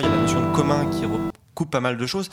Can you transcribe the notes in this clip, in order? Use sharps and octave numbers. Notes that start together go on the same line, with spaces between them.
G1 G2 E3 E4